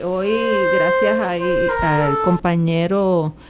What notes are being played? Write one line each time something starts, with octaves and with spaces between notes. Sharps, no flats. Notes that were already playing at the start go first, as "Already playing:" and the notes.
C5
C5
A#4
A4